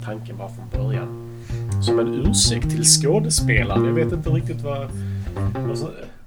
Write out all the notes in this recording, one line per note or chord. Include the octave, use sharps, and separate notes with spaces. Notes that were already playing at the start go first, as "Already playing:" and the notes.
Already playing: A#2
C3
A#2
A#2
G2
A#2
G2
A#2
D#3
C3
A#2
G2
A#2
D#3
C3
A#2
G2
F2
G2
A#2
C3
A#2